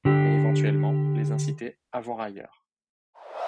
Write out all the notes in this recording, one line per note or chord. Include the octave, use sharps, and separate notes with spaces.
D3 G4